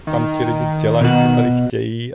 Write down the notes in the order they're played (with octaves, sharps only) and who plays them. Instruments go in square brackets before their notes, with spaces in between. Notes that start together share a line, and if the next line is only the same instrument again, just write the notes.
[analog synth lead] D#3
[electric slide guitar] B2 F#4